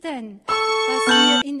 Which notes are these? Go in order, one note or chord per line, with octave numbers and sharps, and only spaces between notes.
A4 C#6 E6
B3 A5 F6 G6 F#7